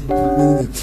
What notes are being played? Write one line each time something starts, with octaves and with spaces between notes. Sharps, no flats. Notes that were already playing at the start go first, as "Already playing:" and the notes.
D4 G4 C#5 F#5
C#4
G4 C#5 G5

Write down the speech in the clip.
Не, не, не.